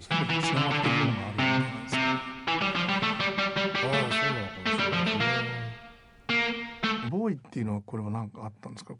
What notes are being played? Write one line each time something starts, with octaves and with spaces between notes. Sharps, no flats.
E3
E3
E3
D3
D3
A#2
C3
C3
E3
G3
F3
G3
A3
G3
G3
G3
G3
A3
A3
A3
G3
F3
A3
A#3
A#3
A3